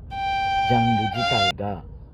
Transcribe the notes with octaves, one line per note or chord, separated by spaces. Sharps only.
G5
F5